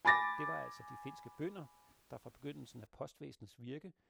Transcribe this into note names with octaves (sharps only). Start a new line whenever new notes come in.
G#5 B5 D6 A6 A#6